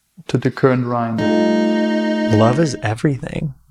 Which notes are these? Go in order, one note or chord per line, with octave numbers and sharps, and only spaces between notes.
G3 A3 D#4 F4